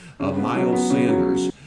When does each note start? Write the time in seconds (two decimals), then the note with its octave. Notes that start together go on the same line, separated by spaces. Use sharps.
0.20 C#3
0.37 B3
0.55 F#3
0.72 B3
0.90 C#3
1.08 F#3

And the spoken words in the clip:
Uh, Miles Sanders